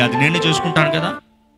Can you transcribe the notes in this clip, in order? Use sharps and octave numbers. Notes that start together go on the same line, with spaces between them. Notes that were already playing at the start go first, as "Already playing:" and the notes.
Already playing: B2 A3 C4
A5
A4
G4
F#4
E4
D4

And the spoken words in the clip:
అది నేను చేసుకుంటాను కదా.